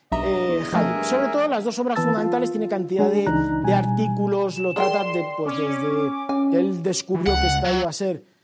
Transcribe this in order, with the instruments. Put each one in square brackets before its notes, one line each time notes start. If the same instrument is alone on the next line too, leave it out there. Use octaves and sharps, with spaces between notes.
[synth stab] B1 E5 A#5 [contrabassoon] G2 [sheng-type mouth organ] D#5
[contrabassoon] E2
[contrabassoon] B1 [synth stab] F3 A3 [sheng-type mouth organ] G#4 A#4 E5
[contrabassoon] G2
[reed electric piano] E3 B3 B4 A5 E6 A6
F4
G#3 D4 G#4
C#2 E3 D4 D#4 A#5 F#6
B2 G3 G#5
[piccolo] E7
[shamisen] G#4 A#4 G5 [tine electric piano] D5 [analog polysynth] C6
[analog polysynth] C#4 [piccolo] D6
[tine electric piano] C#4 [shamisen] G#5
[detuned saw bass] E3
[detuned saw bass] C#2 [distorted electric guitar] F#5
[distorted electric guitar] F#3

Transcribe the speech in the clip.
eh, Hayek. Sobre todo las dos obras fundamentales, tiene cantidad de, artículos, lo trata de, pues desde que él descubrió que esta iba a ser